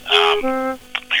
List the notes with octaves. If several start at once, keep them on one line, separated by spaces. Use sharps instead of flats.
G#4
C4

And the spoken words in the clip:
Um,